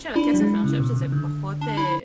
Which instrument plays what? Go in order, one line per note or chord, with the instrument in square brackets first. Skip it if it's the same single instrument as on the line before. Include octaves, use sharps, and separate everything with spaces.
[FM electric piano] D4 [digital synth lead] E4
[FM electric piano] F#3
G#3
C#3
B2
C#3
D3
[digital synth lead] D4
E4